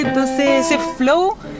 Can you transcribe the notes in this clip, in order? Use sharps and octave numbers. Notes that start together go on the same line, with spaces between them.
C4
E4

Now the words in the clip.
Entonces ese flow,